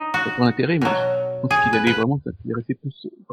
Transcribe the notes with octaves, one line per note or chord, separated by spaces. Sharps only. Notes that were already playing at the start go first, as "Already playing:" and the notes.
Already playing: D#4
F#4
B2 F#3
G#4
B4
B4